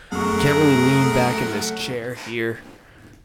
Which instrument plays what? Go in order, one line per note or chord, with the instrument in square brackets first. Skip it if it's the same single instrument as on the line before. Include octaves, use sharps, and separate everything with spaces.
[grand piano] F#2 C#6 [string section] F#3 A3 [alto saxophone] G#4 [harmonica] A#4 F#5